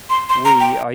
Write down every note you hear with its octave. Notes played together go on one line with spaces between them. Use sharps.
C6
C6
A#5
G5